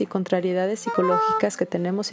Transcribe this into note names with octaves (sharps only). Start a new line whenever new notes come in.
A#4
D#5
C5
A4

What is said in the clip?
y contrariedades psicológicas que tenemos